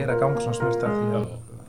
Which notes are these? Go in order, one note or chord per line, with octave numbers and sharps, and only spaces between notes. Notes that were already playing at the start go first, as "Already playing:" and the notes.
Already playing: A#3
F4 A#4
A#3
F4 A#4
G#3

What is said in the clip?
er að ganga svona smurt að því að Já.